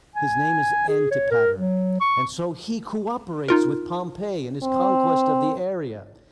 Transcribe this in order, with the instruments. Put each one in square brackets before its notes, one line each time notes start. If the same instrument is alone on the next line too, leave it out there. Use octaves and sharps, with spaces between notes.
[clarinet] G#5
G#4
C#5
A#4
F#3
C#6
[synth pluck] D#4 F4 A#4
[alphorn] C4